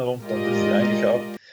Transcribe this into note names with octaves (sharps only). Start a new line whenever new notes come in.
G#3 F4 G4 A#4 D5 D#5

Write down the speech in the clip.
runter und das ist eigentlich auch